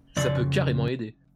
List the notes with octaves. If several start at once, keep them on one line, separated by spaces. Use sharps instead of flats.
F2 C#3 D5